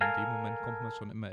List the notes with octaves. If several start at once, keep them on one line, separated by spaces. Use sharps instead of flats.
A4 A#4 F5 G#5